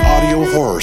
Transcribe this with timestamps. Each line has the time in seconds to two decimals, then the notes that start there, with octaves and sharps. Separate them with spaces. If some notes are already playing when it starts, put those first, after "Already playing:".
Already playing: E4
0.39 F#4